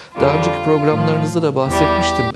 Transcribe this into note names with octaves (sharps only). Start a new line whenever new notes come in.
F2 D3 G3 F4
A2 F3
E2 E3 G3 G4